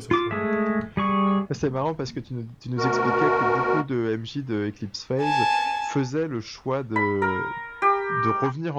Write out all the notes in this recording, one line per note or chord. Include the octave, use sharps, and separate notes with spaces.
F4 D6
G#3 A3 G#4 E5
G3 G#4 C#6
D2 B2 F#4 A#4
G#5 A5
B5
A#4
G4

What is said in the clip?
ce changement. C'est marrant parce que tu nous, tu nous, expliquais que beaucoup de MJ de Eclipse Phase faisaient le choix de, de revenir